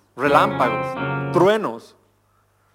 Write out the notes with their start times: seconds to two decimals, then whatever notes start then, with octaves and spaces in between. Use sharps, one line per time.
0.26 F2 C#3 F#3 C#4
0.51 C#4
0.61 C4
0.97 F2 C#3 F#3 A#3